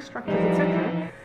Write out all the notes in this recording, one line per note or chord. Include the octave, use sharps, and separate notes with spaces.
E3 F3 G3 D#4